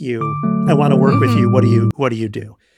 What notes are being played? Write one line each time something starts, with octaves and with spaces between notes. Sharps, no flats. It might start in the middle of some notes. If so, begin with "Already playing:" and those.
D3 D6
F#3 A3
D3
F#3 A3
A2 D6
G3
A2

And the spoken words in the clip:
you. I want to work with you. What do you, what do you do?